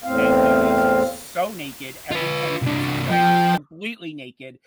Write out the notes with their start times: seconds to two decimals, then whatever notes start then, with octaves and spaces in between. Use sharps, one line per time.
0.04 E2 A2 C4 F5
2.11 F4 B4
2.62 C2 D4
3.10 F3 G5